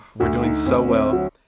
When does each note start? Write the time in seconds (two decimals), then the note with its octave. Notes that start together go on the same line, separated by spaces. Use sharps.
0.20 D2 F#4
0.43 D#4
0.66 D2 C4
0.89 C4
1.12 F#3 F#4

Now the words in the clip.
we're doing so well.